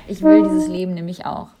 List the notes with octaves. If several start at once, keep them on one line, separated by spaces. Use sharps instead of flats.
D#4